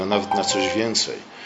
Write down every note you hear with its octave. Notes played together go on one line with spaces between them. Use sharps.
G5
G5
C5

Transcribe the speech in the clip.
a nawet na coś więcej.